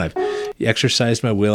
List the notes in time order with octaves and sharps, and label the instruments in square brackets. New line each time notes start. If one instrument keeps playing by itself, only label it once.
[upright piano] F#4
G#4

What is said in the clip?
I've exercised my will.